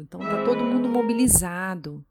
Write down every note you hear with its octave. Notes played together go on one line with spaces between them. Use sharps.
E3 G#3 C4 E5
B4
A#4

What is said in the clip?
Então está todo mundo mobilizado.